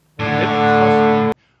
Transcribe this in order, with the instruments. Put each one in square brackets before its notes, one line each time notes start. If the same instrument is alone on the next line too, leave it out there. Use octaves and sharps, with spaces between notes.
[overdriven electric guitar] A2 [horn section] D3